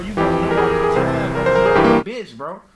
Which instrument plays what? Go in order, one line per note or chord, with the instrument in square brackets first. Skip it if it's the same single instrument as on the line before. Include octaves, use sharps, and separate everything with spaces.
[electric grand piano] F2 E3 G4
A#4
G#4
A#4
G#4
C2 C3 E3 C5
A#4
C5
A#4
G#4
G2 E3 G4
A#3